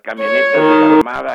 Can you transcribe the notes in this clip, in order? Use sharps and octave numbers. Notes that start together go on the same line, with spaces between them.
C#5
D#3